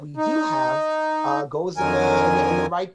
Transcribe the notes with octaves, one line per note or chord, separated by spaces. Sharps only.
D#4
F2 D3 D#3 A#4 G#5